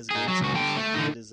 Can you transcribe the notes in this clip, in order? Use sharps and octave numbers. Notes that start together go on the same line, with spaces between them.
D#4 G#4
F#3
C#2 F#4
D3 G4
A3
D3 D#4